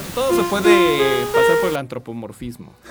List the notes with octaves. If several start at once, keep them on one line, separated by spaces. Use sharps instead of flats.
F4
F4
G#4
A#4